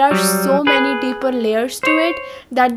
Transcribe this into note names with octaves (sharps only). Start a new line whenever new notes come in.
F#3 G3
G#4 B4
C5 C#5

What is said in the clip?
are so many deeper layers to it that